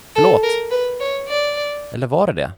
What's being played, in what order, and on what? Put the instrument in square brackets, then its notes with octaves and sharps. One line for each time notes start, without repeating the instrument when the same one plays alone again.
[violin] A4
A#4
B4
C#5
D5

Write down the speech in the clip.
Förlåt. Eller var det det?